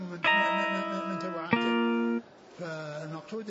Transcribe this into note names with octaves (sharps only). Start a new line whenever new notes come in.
E4 D#5 A#5
A#3 F4